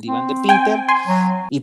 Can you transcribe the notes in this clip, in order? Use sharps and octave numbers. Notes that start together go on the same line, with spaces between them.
C4
G5 G#5
G#5 C6
F#3